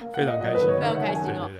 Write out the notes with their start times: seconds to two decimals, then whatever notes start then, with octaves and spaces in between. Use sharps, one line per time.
0.01 A#3
0.14 F#5
0.20 A#2
0.27 D#5
0.41 F#3 D#5
0.55 B4
0.61 D#3
0.68 C#5
0.82 D#3 E5
0.95 F#5
1.02 F#2
1.08 G#5
1.22 G#3 F#5